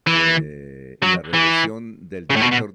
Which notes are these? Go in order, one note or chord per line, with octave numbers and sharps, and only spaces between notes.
E3
F#3
E3
C#3
A2
B2
B2